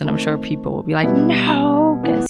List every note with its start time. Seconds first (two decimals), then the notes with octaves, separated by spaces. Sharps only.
0.03 D#3 A3 C4
1.03 B2 G3 B3 E4
2.03 E3 B3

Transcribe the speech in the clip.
And I'm sure people will be like, no, because